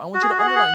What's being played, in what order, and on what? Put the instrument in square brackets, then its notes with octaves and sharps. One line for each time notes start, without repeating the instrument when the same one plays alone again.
[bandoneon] F#4
G#4
F#4
[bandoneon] G#4 [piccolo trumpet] F#5
[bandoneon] F#4
G#4